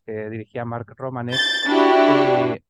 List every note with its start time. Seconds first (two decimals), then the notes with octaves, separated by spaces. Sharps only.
1.34 G6 A6
1.67 D4 E4 F#4 G4